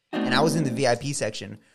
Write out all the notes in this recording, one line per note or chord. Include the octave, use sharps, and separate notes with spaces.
A3 B3 C4 D4 D#4 F#4